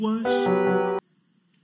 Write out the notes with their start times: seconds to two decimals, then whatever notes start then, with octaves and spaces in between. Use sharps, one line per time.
0.24 B3 G4 B4
0.46 F#3
0.67 F#3